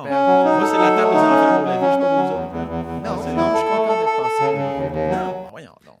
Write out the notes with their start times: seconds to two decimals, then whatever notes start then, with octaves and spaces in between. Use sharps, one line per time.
0.10 C#4
0.27 F#3
0.44 D#4
0.61 A4
0.78 F#3
0.96 A3
1.13 D#4
1.30 C#4
1.47 F#3
1.65 F#3
1.81 C#4
1.99 C#4
2.16 F#3
2.34 E2
2.50 E2
2.68 E2
2.85 E2
3.02 E2
3.19 E2
3.37 E4
3.54 A4
3.71 A3
3.88 A4
4.06 A4
4.23 A4
4.40 C#3
4.57 C#3
4.75 D#2
4.92 D#2
5.08 F#3